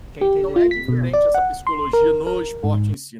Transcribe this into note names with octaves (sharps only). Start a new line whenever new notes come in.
G4
F4
B6
B2
D5
F#5
C6
A#4
A#4
G#2